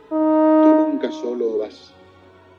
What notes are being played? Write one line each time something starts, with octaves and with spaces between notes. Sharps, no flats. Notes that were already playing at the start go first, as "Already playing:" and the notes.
D#4